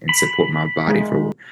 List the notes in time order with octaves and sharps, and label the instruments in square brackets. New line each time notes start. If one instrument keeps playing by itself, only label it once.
[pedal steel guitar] B5
[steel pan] G#3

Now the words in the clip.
and support my body for